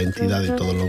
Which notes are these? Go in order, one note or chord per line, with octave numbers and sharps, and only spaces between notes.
A#3
B3